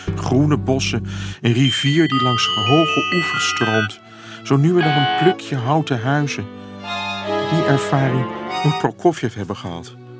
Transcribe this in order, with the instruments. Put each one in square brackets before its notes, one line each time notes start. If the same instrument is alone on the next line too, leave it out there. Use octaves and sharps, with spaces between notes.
[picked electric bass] G1 G2 E3 G3
[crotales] G7
B6
D#6
F#7
D#7
E7
B6
F6
G6
F#6
[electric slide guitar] G#4 F#5
[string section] B3
F5 G#5 A5 C6 D#6 F6
D4 E4 G#4 D#5 E5 G#5
D2 F3 A3
G4 F#5 A#5 D#6